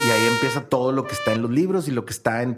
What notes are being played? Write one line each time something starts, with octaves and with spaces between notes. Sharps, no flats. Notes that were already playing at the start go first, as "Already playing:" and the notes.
Already playing: A#4
D5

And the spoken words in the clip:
Y ahí empieza todo lo que está en los libros y lo que está en